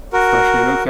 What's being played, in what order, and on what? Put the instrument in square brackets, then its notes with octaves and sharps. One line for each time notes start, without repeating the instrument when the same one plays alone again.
[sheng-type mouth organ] F#4 A#4